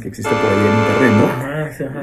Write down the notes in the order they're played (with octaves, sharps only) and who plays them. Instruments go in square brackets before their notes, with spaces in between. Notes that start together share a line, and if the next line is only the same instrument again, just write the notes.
[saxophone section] F2 D4 F4 G#4 A4